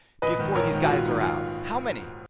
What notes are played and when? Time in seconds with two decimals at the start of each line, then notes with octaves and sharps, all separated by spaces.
0.22 A#1 B4 D#5
0.38 G#2 D#3
0.55 A#1 A#4 C#5
0.72 G#2 D#3
0.83 F#4
0.88 A#1 F4
1.04 G#2 D#3
1.21 F4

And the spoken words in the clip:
before these guys are out? How many?